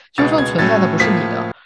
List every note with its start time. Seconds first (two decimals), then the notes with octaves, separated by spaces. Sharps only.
0.18 C#2 B2 G#3 B3 A6
0.38 G#6
0.59 A2 F#3 A3 C#4 A6
1.00 A2 F3 A#3 B6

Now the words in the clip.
就算存在，他不是你的。